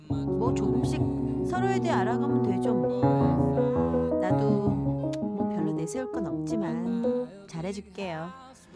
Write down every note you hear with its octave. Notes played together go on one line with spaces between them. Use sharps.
C#2
F#3
C#2
B2
C#2
C#2
B2
F#3
B2
A#3
B2
A#3
B2
B2
B3
B3
C#3
E2
C#3
B3
E2
B3
D#4
C#3
G#3
C#2
C#3
D#4
G#3
G#3
D#3
G#4
G#4
E4
D#3
E4
A#3
A#3
B3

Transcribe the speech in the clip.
뭐 조금씩 서로에 대해 알아가면 되죠 뭐. 나도 뭐 별로 내세울 건 없지만 잘해줄게요.